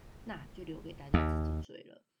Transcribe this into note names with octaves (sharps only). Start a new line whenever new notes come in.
D#2